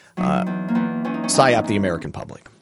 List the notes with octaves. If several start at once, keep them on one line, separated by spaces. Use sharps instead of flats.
F#3 D#4
E2
A#3
E2 B3
E2 C#4
D#4
C#4
G#2 D#4
G#2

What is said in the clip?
uh, psyop the American public.